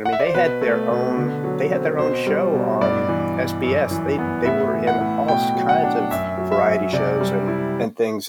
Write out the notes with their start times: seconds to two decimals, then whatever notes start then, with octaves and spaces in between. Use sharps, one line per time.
0.05 F#5
0.13 E5
0.20 D5
0.27 C5
0.34 B2 B4
0.61 A3
0.89 B2
1.17 D3
1.44 F#3
1.72 C4
1.99 B2 C5
2.27 G3
2.54 B2
2.81 G2 D5
3.09 E3
3.36 G2
3.64 F#2
3.91 E3
4.19 B3
4.45 A2 E5
4.73 E3
4.87 F#5
5.01 A2
5.28 B2 G5
5.56 F#3
5.69 F#5
5.84 D4
6.11 F#2 E5
6.38 F#3
6.52 E5
6.66 F#2
6.93 C3 D5
7.21 G3
7.48 E4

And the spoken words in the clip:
I mean, they had their own they had their own show on SBS. They they were in all kinds of variety shows and and things.